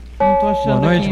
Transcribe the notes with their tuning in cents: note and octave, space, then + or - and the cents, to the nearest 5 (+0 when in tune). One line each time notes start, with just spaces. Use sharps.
C#5 +0 A5 -40